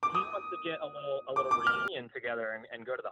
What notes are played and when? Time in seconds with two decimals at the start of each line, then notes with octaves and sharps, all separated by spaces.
0.03 D6
0.15 D#6
1.36 D6
1.51 D6
1.67 F6